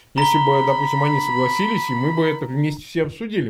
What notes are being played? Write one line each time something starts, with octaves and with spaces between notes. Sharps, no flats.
A#5 B5 G7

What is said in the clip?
если бы, допустим, они согласились, и мы бы это вместе все обсудили.